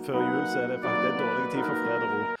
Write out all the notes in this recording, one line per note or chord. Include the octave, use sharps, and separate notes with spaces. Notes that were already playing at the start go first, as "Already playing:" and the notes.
Already playing: F#3 A#3 D#4 F#4
F#3 A#3 D#4 F#4 B4 F#5
F#3 A#3 D#4 F#4 B4 D5
B4
F#3 A#3 D#4 F#4 A#4 B4